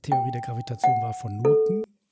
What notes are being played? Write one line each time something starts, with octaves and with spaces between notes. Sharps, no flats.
G5
F#5
A4